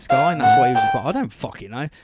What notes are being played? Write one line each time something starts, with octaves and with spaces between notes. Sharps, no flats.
F5
F#5
G5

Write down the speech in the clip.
sky, and that's Yeah. why he was. I don't fucking know.